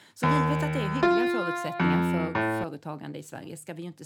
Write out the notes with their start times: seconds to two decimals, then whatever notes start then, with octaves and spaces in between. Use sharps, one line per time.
0.23 D#2
1.03 F4
1.80 F2
2.35 A2